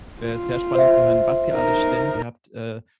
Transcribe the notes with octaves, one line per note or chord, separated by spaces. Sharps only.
F4
C5 E5
D#4 A#4